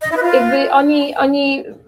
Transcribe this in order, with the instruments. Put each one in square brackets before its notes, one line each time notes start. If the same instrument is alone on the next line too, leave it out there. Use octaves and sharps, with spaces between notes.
[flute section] D#5
E4
B4
F4